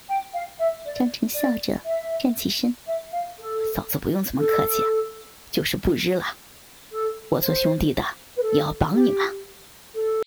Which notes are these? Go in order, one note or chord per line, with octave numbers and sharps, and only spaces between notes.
G5
F5
E5
D5
D5
E5
E5
F5
A4
A4
A4
C5
B4
A4
G4
A4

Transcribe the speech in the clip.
张成笑着站起身，嫂子不用这么客气，就是不日了，我做兄弟的也要帮你嘛。